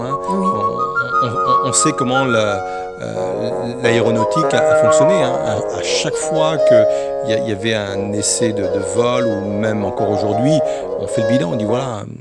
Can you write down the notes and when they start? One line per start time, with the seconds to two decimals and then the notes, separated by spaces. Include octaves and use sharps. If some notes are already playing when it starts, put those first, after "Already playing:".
Already playing: F#2
0.10 C#6
0.27 B5
0.44 C#6
0.61 C#6
0.78 D#6
0.95 F6
1.11 F#2 D#6
1.34 F#2 D#6
1.45 C#6
1.58 F#2
1.80 D#6
1.97 D#6
2.14 F6
2.30 F6
2.48 F#5
3.15 F#2
3.33 G#2
3.50 F#2
3.84 F#2 B4
4.01 G#2 C#5
4.18 G#2 B5
4.35 D#6
4.43 C#3
4.52 D#3 F#6
4.69 F6
4.86 C#6
4.99 B5
5.03 A#5
5.20 F3 C#5
5.37 D#3
5.55 G#2
5.71 F2
5.88 F#2 B4
6.11 A#4
6.22 D#3
6.33 C#5
6.39 C#3
6.57 D#5
7.25 C#5
7.58 A#4
7.88 B2
7.92 A#2 B4
8.09 G#2
8.15 A#4
8.26 F#2
8.38 B4
8.44 F2
8.61 F2 C#5
8.70 B4
8.77 A#4
8.83 F#2
8.95 B4
9.12 C#5
9.29 F#2
9.46 G#2
9.62 A#2
9.80 B2
9.97 C#3 F5
10.08 D#3
10.14 F#5
10.20 C#3
10.31 D#3 F5
10.48 D#5
10.59 D#3
10.65 C#3
10.83 F#2 B4
10.99 G#2
11.10 C#5
11.17 A#2
11.51 G#2
11.68 B2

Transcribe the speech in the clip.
Hein. On, sait comment euh, l'aéronautique a, fonctionné. Hein. À, chaque fois qu'il y, y, avait un essai de, vol, ou même encore aujourd'hui, on fait le bilan, on dit voilà,